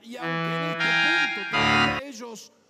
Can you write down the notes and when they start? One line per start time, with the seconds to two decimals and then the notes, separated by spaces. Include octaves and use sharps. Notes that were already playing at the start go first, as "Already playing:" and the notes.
0.21 E3
0.79 F5 G5 G#5 A#5
1.53 D2 A2 F5 B5 D#6 F6